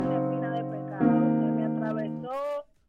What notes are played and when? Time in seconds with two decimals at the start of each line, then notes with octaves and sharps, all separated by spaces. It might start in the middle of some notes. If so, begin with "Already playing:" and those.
Already playing: C#3 F#3 C4 D#4 F#4
1.00 C3 D#3 A#3